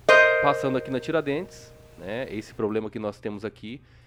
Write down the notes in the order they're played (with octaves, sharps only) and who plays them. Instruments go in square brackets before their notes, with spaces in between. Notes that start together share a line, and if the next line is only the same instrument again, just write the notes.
[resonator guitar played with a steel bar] A#4 C5 D#5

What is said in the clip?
Passando aqui na Tiradentes, né, esse problema que nós temos aqui,